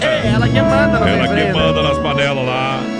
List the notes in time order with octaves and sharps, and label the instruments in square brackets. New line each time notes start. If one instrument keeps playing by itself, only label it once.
[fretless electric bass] C2 A#2 A#3
[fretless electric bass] C2 G#2 D3 [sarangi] E4
[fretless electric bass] F2 [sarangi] F5
[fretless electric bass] D#2 [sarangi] C#5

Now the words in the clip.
É, ela que manda no Ela sem freio, que né? manda nas panelas lá.